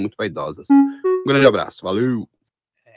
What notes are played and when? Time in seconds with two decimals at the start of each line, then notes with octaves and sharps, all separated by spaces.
0.70 C#4
1.04 F#4
1.38 G#4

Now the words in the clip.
muito vaidosas. Um grande abraço, valeu!